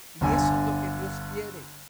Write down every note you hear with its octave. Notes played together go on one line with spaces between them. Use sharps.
G1 D3 G#5